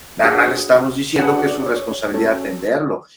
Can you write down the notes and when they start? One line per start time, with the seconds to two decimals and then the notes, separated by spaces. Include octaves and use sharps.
0.24 D4 F#4 G#4 C#5 F#5
1.19 D4 F#4 G#4 B4 F#5
1.35 D5
1.51 D5
1.66 C#5
2.14 C#4 F#4 A4 C#5